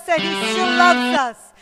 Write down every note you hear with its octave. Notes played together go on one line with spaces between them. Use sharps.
G3
A3
B3